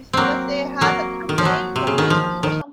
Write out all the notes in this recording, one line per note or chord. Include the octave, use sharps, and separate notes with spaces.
F#3 A#3 C4
F#3 A#3
D#3
F3
F#3
C3
C#3
D#3
F3
D#3